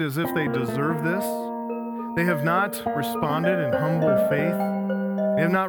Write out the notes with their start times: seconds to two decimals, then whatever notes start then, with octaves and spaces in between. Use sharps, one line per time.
0.24 C4 F4
0.47 A#3
0.54 A#4
0.68 A3
0.83 A#5
0.90 A#3
1.12 D#5
1.41 F4
1.70 A#4
1.99 A4
2.28 D5
2.57 A4
2.86 A#3 F5
3.15 A4
3.29 C4
3.44 D5
3.73 C4 C5
3.95 A#3
4.02 D#5
4.07 G3
4.16 A3
4.31 C5
4.38 G3
4.60 G5
4.90 C5
5.18 D#5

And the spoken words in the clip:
as if they deserve this. They have not responded in humble faith. They have not